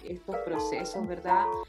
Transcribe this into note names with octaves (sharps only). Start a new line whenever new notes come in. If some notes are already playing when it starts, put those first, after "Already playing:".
G#4 A#4 B4 D5 F5
D#4 A4 A5 C6 D6
B4 G5
F5
F4 C#5 F5 A#5 B5
A4 C#6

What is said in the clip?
estos procesos, ¿verdad?